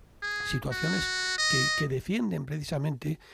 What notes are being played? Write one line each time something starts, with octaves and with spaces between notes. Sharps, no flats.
G#4
F#4
D#5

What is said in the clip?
situaciones que, que, defienden precisamente